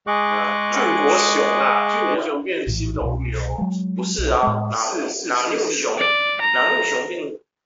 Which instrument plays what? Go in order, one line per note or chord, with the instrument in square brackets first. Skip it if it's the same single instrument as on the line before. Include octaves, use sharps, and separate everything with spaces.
[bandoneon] G#3 G#4 D#5 C#6 D6 F#6
[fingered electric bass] A#1 A2 E3
C2 B2
F#3 G#3
B1
A2 G#3
[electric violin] D5
A#5